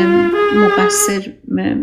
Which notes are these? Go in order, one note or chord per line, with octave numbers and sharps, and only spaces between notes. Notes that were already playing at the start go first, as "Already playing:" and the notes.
Already playing: F4
G#4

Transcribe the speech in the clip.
مقصر